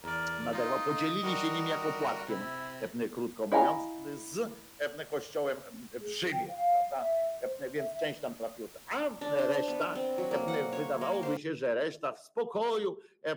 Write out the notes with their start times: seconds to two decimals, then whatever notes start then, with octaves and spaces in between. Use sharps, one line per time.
0.04 E2 A#4 D5
0.53 D#4 F4 D#5
1.23 G3 F#4 A#4
2.28 C3 E4
3.52 E4 D#5 F5 G#5 A#5
5.99 G#4
6.32 G5
6.48 F5
6.94 E5
7.42 C5
7.77 E5
7.91 E5
9.21 D4
9.39 C5
9.68 B3
9.95 C4
10.18 F#3
10.31 A#3
10.48 F#5
10.73 C#5
11.01 A#3
11.23 C5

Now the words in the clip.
naderwał, podzielili się nim jako płatkiem, krótko mówiąc, z kościołem w Rzymie, prawda? Więc część tam trafiła, a reszta, wydawałoby się, że reszta w spokoju,